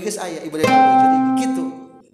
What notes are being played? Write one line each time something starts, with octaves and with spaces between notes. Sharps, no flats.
C4 C5